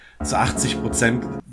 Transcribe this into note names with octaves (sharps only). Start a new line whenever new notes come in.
D2
C#3 F3 A3
D2
C#3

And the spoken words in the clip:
zu 80 Prozent